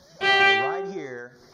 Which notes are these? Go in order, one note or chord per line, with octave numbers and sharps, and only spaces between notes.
G4